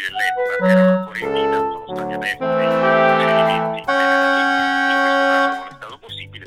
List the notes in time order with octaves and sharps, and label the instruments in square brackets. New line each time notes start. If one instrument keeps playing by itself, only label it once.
[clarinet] F#5
B4
F#3
[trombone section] C#2 A4
D2 F#3
[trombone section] E3 A3 [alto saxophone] C4
[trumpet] G4 [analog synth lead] G5
[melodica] C#4 C#5 F#5 G5